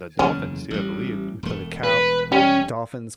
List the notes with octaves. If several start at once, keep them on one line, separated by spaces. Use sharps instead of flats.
F#1 E2 D3 C#4
A1 G3
E1 A3
B4
G3 C#4